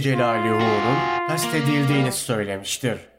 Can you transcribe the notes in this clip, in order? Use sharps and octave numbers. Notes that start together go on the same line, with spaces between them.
F4
F#4 G#4
A#3
G3